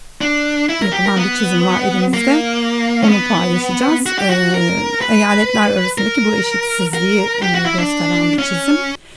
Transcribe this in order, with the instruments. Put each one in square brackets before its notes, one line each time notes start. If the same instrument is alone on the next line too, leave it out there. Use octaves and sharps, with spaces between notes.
[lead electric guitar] D4
E4
A#4
G4
A#4
B3
A#3
C#4
B3
F#4
G4
F#4
A#4
B4
A#4
A#4
G4
F#4
E4
D4
C#4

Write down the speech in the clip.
yapılan bir çizim var elimizde. Onu paylaşacağız. E, eyaletler arasındaki bu eşitsizliği e, gösteren bir çizim.